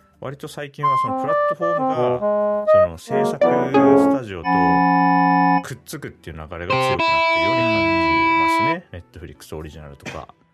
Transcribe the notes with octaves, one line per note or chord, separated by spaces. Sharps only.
C6
C4
D5
D5
C4
B2
G#3
D#5
F#3 G#3 A#3
B1 E3 B3 D5
F2 A2 C#4 G#4
F3 C#4 F#5 G#5 B5 A6
G4 C5
E4